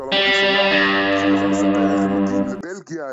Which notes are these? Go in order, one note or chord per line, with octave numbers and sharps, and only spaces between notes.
G3
G2